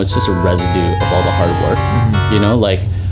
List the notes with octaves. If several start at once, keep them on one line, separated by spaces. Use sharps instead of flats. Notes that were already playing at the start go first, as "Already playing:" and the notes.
A3 E4 B4
F#3 A#4 E5 G#5
C#3 A#3 B4 C5
D#3 A5
G3 F#4 G5 C6
F#4 A#4 D5 E5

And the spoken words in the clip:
it's just a residue of all the hard work. You know, like